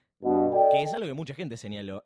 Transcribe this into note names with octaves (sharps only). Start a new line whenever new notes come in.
G2 B2
A4 D5 D#5 G5